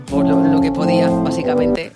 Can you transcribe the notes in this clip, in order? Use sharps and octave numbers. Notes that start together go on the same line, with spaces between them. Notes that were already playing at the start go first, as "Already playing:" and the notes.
A2 F3 C#4
A2 F3 C4
G2 B3